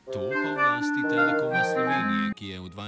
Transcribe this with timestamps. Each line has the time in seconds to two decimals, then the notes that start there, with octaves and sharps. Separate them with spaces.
0.08 C3
0.32 D4 C5
0.56 D4 D5
0.80 D4
1.03 D#3
1.16 F5
1.27 D#3
1.52 F3 G5
1.75 C4
1.87 G#5
1.99 G#3